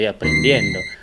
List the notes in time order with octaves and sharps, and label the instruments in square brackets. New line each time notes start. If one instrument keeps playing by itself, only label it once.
[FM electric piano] D#2 B2 [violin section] B6 C7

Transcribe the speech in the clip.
y aprendiendo.